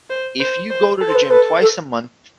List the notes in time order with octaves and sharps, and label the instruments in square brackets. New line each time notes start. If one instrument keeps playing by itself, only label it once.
[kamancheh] C5
C5
C5
A4
[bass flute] C5
B4
C5
[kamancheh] A4 [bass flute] B4
[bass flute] A4